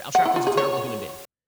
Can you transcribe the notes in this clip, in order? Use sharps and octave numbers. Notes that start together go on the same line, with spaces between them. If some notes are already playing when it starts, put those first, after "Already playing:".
F#5
E4
F4
G#4
C#5